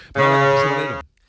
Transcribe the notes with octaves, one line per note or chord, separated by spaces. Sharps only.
C#3